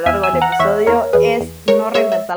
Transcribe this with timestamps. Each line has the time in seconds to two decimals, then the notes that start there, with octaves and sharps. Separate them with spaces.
0.06 E2 E5 G#5
0.23 E5 G#5
0.33 E2
0.42 F#5 A#5
0.52 F#5
0.59 E2 C#5 E5
0.86 E2 A#4 C#5
1.13 E2 G#4 B4
1.41 E2
1.68 G#3 A#4 C#5
1.94 G#3 C#5 E5
2.12 E5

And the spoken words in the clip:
largo del episodio es no reinventar